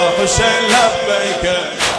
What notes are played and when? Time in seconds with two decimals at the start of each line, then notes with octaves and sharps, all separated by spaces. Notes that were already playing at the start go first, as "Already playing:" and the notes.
Already playing: C5
0.34 B4
0.90 C5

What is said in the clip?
حسين لبيك يا